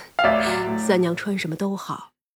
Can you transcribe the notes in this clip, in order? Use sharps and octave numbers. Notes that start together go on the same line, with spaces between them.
F5
A1 D5 E5
F#3
A2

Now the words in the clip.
三娘穿什么都好，